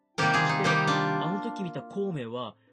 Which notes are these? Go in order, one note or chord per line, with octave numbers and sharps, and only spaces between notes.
C3 D#3 G3 A#3 G4 A#4
F4 G#4
D#4
C3 D#3 G3 A#3 D#4 G4
D4 F4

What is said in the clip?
そして、あの時見た孔明は、